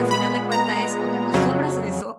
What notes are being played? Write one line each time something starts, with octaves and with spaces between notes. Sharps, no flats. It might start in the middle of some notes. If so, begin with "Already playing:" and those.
Already playing: A#2 G#3 B3
B5
A#5
F2 C#3 F#3